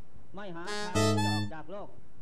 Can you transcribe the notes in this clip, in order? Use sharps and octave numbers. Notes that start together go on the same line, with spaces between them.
G#3
G#2 A4 D#5 E5
A5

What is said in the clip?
ไม่หาทางที่จะออกจากโลก